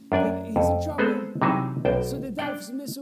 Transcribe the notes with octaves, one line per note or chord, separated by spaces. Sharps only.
F#2 D4 D5 G#5
F2
G#3 B3 C4 G#4 A4 C5
C3 E3 F#3 D#4 G#4 E5
B1 C5 G5
D4 D5 G5